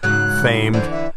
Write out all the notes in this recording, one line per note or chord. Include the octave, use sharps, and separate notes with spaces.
G#2 C#3 F#3 F#6
D3 E3 D4 C5
E5